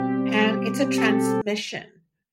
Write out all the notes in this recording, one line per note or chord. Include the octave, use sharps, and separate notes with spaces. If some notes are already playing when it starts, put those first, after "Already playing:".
Already playing: B2 G3 C4 G4
A4